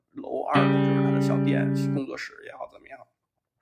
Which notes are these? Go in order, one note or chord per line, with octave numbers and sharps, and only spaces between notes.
C#3 G3